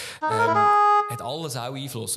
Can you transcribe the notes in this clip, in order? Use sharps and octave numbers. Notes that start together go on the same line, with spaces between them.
D#4
A4
A#4
E4
G#4